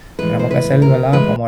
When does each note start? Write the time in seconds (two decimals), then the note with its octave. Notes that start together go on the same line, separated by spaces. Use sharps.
0.19 A2 E3 G#3 B4
0.39 C5
0.51 B4
0.82 A#4
1.12 A2 E3 G#3 B4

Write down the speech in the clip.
tenemos que ser, ¿verdad? Como